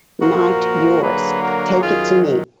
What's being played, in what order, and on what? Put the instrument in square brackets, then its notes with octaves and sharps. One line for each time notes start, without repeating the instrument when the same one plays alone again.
[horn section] A#2 F3 A#3 F#4 A#4
D3 F#3 A#3 G#4 B4
F#4 A#4
F#2 D#3 F#3 F4 G#4